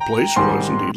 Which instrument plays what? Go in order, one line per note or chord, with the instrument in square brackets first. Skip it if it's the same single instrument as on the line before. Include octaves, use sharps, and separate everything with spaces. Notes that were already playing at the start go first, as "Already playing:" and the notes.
Already playing: [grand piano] G5 A#5
[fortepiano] G#2 D#3 G3 [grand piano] C6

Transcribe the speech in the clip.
place was indeed